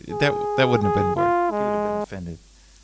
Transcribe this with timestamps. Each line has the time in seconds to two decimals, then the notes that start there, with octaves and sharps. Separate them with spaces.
0.11 G#4
0.82 G#4
1.16 F4
1.51 G#3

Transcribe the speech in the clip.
that that wouldn't have been word. He would have been offended.